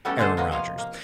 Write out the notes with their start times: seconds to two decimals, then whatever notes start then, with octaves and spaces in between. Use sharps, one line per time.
0.05 G3 A3 B3 C#4 G4 A4
0.18 D3 G#3 A3 G#4 A4 C5
0.37 A#3 B3 D#5
0.51 C3 F3 C#5 D#5 F5
0.78 A#3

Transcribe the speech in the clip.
Aaron Rodgers.